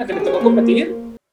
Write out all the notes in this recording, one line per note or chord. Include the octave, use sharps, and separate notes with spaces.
G4
G#4
C#5
C5
A#3